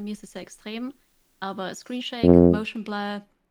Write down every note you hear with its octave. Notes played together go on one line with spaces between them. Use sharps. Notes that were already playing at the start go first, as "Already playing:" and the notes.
F2